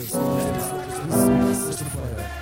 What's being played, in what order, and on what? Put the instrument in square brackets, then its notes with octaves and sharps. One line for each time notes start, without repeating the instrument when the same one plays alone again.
[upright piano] C#3 F#3 B3 [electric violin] F#4
[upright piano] B1 B2 G3 B3 E4 [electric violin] G4